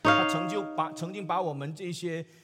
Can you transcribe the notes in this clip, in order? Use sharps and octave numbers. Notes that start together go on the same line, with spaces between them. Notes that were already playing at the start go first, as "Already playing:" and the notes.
D#4 C#5 F5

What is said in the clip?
他成就把曾经把我们这些